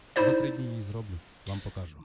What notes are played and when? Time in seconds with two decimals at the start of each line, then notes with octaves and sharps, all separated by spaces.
0.16 D#4 E4 C5 D5